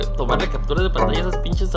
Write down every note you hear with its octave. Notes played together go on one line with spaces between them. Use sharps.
E2 D3 G#3
A2 F#3 A3 E4 A4
G#4
G#4